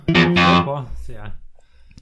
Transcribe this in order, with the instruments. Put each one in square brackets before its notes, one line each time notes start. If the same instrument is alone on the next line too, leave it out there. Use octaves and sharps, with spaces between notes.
[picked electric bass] E3
[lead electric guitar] E2 [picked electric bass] F3
[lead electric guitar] F2